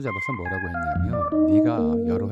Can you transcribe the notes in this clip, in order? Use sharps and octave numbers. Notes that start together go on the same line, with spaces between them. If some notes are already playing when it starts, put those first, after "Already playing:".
C6
G#5
F5
F2
D5
D#4
A#3